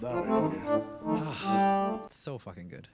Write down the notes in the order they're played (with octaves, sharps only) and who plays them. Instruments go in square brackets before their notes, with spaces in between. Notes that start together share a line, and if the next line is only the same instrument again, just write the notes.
[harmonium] F3 F4
A3 C4
D#3 D#4
A2 D4
D#3 F3 A3 D#4
A2 G3 G4
F3 A3